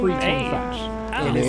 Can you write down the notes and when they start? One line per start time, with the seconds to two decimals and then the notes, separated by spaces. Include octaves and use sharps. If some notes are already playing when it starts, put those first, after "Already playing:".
0.08 C4
0.42 B3
0.77 A3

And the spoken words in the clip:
pre-25. age? And How? it's